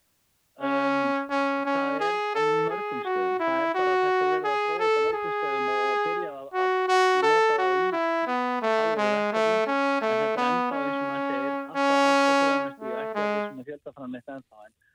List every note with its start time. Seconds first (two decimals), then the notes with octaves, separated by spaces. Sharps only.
0.61 C#4
1.30 C#4
1.65 C#4
2.00 G#4
2.35 A4
2.70 G#4
3.05 F#4
3.39 E4
3.74 F#4
4.44 G#4
4.79 A4
5.14 G#4
6.53 F#4
6.88 F#4
7.22 A4
7.58 F#4
7.93 E4
8.27 B3
8.62 A3
8.97 G#3
9.33 A3
9.67 C#4
10.01 A3
10.37 B3
10.71 C#4
11.76 C#4
12.80 A3
13.15 G#3